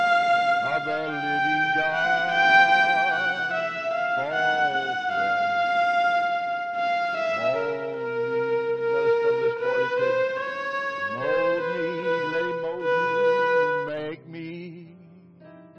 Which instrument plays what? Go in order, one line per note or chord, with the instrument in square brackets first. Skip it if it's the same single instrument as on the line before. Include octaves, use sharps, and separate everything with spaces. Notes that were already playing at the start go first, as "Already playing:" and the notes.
Already playing: [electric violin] F5
G5
F#5
G5
G5
F#5
E5
F5
F#5
F#5
F5
F5
E5
A#4
A#4
A#4
B4
C5
C#5
C5
B4
B4
B4
B4